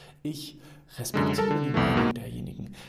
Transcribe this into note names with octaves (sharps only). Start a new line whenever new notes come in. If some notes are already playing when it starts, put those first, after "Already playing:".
F#2 D3 G#3
A4 A#4 A5
D3
C2 F2 E3 A3
G#2 B2 A#3